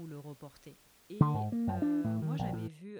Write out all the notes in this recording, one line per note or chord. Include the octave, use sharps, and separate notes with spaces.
D3
G#2
A#3
F#2
D4
A2
D#3
A#1
A2